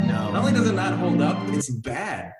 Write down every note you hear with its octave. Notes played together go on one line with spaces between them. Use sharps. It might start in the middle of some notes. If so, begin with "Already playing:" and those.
Already playing: G2 E3 G3 A#5
A2 G3 A#3 D4
A#2 F3 A#3 D4
A#2 G3 D4 C6